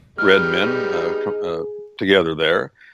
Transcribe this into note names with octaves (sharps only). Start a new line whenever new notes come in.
G3 B3 D#4 G#4 F6